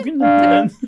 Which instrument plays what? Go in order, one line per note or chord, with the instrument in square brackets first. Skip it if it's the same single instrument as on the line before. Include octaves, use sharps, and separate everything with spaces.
[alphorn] D4 [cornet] F5